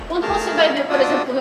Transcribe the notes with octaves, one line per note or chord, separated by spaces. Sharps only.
A3 G#4 A#4 A5 F6
C#4
D4 F4 F#4 D5 D#6 E6